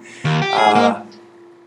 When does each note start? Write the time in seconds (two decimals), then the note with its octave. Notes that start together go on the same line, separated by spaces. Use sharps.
0.25 D#2
0.42 G4
0.58 G#4
0.75 A#3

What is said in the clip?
啊。